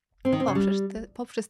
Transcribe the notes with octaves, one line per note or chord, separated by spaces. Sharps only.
C4
D#3
C4
C#3
G3